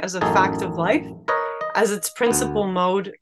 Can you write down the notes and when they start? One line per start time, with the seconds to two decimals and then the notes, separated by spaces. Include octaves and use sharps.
0.21 A1 F#2 D#4 G#4 A4
1.28 A#4 B4 C#5 D#5
1.61 D#5
2.26 D2 B3